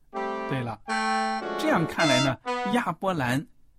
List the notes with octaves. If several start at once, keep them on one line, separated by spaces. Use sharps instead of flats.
G3 A3 C4 G4
A3 G5
F3 G#3 A3 C#4 D4 F#4
D#4 E5 F5
B3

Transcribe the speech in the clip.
对了，这样看来呢，亚伯兰